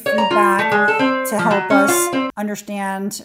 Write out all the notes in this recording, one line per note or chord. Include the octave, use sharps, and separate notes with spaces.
C#5
A#5
F4
A3
G#3
A4
C4
F3
F#3
C#4
F4
C4